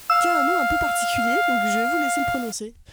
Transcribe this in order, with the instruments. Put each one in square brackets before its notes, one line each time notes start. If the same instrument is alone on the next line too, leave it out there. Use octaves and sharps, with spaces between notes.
[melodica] F5 [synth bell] E6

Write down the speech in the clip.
qui a un nom un peu particulier, donc je vais vous laisser le prononcer.